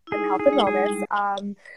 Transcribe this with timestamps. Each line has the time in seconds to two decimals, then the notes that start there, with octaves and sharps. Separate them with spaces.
0.07 E4
0.12 D#4 G#4
0.39 G#4
0.53 G#3
0.67 G#4
0.87 G3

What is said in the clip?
in Health and Wellness, um,